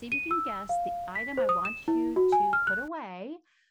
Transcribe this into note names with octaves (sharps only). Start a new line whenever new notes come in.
D#7
E6
F5
B6
C5
D#6
E7
E4
F#4
G#5
F6
F#6